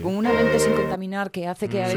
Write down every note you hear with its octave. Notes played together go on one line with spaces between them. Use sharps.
D#2 A#4 C5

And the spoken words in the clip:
con una mente sin contaminar que hace que a Sí.